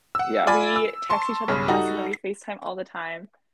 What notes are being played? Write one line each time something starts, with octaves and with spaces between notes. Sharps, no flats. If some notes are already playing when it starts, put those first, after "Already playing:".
F#5 E6
F4 D5 G#5 B5
E6
A5 C6 C#6
B1 G2 C#3
G3 D#4 F#4 A4